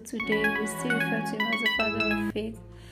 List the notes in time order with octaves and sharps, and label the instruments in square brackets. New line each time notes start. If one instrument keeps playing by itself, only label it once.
[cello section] E3 G#3 C#4 F#4 [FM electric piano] C#6
[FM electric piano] B5
G#5
B5
F#5
G#5
B5
C#6
B5
[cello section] G#2 G#3 E4 G#4 [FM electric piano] E6
[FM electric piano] E6
G#5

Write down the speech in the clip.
today we still refer to him as a father of faith.